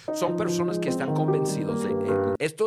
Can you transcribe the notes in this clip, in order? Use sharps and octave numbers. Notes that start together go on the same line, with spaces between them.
D#4
F3
F3
G#3
C4
D#3
G4
G3
A#3
G2
G2